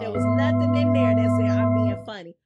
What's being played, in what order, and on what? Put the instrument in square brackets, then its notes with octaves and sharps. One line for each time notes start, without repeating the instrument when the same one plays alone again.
[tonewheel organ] G#2 B3 E5 C6